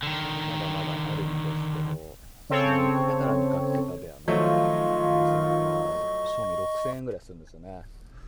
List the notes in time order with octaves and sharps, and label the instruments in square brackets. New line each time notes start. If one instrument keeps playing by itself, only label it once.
[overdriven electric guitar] D3 D#3
[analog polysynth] C#3 C4 A4 C#5
[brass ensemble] D#3 F4 [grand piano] F3 F#3 A3 [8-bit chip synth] D#5 C#6